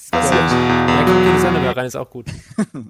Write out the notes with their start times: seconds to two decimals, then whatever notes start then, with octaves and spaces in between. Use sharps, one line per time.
0.13 E2 F5
0.32 E2
0.51 B2
0.69 E2
0.88 E2
1.07 F#3
1.26 E2
1.45 F#3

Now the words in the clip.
Passiert. Na, kommt keine Sonne mehr rein, ist auch gut.